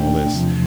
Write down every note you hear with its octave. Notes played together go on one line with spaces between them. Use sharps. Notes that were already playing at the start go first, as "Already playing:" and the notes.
Already playing: A#2 A3 D4 G5
E2 C3 F3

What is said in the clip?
all this.